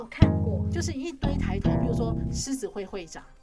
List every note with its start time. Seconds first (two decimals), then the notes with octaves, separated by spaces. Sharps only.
0.22 F2 G#2 D#3 G#3
1.23 E1
1.64 D1 C2 A#2 E3